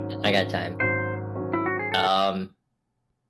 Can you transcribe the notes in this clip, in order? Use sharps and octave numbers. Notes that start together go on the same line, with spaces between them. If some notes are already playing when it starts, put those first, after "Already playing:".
Already playing: G#1 G#2 F#3 C#4
G#1 G#2 F#3 C#4
G#1 G#2 F#3 C#4 C5
G#1 G#2 F#3 C#4
E4
F#4
G#4
A4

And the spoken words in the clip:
I got time. Um,